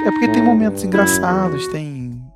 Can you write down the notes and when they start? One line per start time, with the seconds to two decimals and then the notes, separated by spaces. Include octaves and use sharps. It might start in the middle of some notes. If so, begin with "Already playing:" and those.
Already playing: D#4
0.26 A2
0.59 G2
0.93 F#2 E4
1.27 E2 F#4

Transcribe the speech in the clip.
É porque tem momentos engraçados, tem.